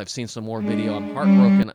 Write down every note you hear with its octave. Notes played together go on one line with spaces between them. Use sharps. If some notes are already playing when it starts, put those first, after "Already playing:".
G#3 D4
G3 C#4